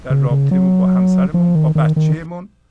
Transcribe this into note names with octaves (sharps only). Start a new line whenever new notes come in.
C#3
C#3
F#3
F3
D#3
D#3
D#3